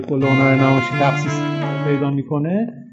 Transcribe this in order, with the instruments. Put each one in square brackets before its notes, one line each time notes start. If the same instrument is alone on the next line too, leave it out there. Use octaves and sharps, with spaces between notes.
[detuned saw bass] B2 [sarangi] F4
[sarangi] F4
[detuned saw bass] D3 [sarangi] F4
[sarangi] E4
C#4